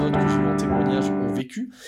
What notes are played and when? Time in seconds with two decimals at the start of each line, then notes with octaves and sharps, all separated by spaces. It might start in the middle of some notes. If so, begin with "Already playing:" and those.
Already playing: D2 D3 G3 D4
0.13 D2 D3 G3 D4
0.70 D2 D3 G3 D4